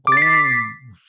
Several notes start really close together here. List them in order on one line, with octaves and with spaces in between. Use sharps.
D6 A6 C7 B6